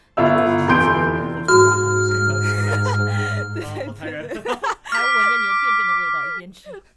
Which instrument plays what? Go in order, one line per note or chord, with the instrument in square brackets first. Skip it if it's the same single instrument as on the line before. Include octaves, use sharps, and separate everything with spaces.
[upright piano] G1 E4 F4 E6
F1 E3 B3 C6 G6 D7
[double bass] G#2 [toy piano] F#4 [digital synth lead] F6
[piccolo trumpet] D6 [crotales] F6 B6